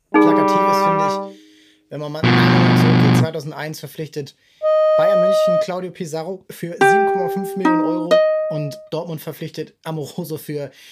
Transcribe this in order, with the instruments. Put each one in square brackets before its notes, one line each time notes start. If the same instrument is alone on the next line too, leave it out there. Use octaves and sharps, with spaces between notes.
[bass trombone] G3 [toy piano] D#4 G#4
[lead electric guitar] B2 F3
[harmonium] D#5
[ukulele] G4
D#4
D#5